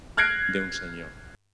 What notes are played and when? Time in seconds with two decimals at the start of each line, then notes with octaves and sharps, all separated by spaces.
0.17 F6 F#6 G#6 A#6 C7 D7